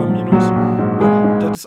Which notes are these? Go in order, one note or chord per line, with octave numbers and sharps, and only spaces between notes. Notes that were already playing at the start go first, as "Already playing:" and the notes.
Already playing: A#1 G#2 F3 F4
F#3
A#1 F#3 F#4
A#1
G#2
G#1 G#3 G#4
G#2